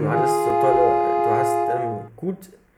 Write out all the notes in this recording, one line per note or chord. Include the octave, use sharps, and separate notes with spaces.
F4 G#4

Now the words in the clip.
Du Mhm. hattest so tolle, du hast ähm, gut,